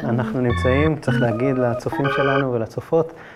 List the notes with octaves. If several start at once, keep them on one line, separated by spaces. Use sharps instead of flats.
A3
F2 C#6 A6
C3 A#3 F#6
D#5
E4 G#5 A#5
G#4 C#5 D6 D#6 F#6 G6